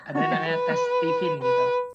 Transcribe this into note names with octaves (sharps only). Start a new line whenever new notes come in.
F#4
B4
B4